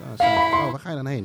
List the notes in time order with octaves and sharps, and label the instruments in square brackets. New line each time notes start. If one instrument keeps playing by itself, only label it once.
[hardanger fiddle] E4 [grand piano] F5
[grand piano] B5
C6